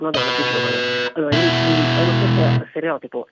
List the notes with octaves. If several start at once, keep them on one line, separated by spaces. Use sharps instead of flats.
B4 D#5
B2 E4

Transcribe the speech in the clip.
una donna più giovane. Allora è uno stereotipo,